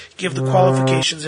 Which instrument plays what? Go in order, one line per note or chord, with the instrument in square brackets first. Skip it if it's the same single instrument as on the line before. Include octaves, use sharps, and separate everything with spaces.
[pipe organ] C3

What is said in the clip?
give the qualifications